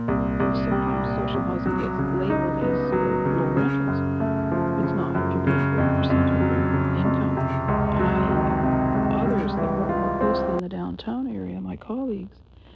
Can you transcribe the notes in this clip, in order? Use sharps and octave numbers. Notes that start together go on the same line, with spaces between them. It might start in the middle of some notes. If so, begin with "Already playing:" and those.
Already playing: A#2
C2
C2
G3
A#2
C2
F#3
C#3
D#4
B3
F#3
C#3
C#3
F#2
A3
F3
C#3
F#2
C#3
F2
F2
F#3
C#3
F2
C3
C#2
F#3
D#3
C3
C#2
G3
E3
F4
C4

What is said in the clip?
Sometimes social housing gets labeled as uh, low rentals. It's not if you're paying 30% of your income. I, uh, others that work more closely in the downtown area, my colleagues,